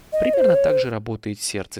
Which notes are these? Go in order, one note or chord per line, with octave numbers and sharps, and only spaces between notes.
D#5
C#5
C5
C#5
C5